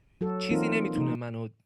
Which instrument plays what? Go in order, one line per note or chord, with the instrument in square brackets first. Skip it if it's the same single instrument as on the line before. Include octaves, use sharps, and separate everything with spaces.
[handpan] F#3 F#4 A4
E3 A#3 C4 D#4 F4 A#4
C3 A#3 D#4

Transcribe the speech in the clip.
چیزی نمی‌تونه منو